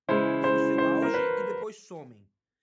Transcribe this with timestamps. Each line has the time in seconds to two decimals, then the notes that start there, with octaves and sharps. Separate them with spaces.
0.08 C#3 E3 G#3 C#4 E4 C5
0.44 C5
0.78 C5
1.02 A#4
1.14 B4